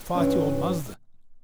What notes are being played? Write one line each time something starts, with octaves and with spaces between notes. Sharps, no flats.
G2 E3 C#4 D4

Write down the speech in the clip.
Fatih olmazdı.